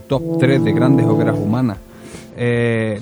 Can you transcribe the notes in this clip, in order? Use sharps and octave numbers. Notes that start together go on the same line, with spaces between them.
D3 E3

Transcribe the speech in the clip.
top 3 de grandes hogueras humanas. Eh,